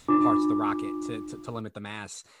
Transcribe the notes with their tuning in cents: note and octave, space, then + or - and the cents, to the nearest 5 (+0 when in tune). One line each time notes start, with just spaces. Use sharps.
D4 +45 F4 +25 D6 +0